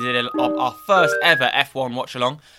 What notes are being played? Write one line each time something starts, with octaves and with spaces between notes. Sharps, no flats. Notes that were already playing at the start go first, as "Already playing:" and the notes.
Already playing: D#6
D#4 G4 D5
G4 A#4 D5 F6
G6
G#6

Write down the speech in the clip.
did our first ever F1 watch along.